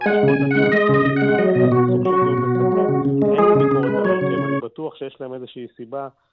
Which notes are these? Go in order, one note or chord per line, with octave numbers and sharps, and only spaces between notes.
G#5
G#3 F#5
C#3 G#5
C#3
G#3 F#5
G#3 D#5
C#3
D#5
C#3
F#5
G#3
F#5
F#3 D#5
B2 D#5
B2 F#4
F#3
F#3 F#4
B2
B2
F#3
G#3
C#3
C#3
G#3
G#3 G#4
C#3
G#4
C#3
B4
G#3
F#3 C#5
C#3
C#3